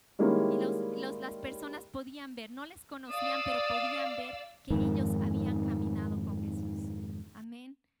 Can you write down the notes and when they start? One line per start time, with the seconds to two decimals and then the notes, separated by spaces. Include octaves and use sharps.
0.19 D#3 G3 G#3 A#3 C#4 E4
3.10 D5 F5 D#6 E6
4.70 F2 G#2 D#3